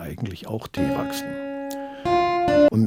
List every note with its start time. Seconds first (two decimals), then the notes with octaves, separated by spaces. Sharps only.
0.77 C#4
2.05 F4
2.48 D4